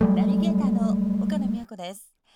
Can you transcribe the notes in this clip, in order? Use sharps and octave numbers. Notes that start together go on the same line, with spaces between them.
F#3 G3 A3